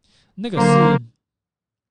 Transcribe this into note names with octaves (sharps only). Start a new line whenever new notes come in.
D3 F#3 A#3 C5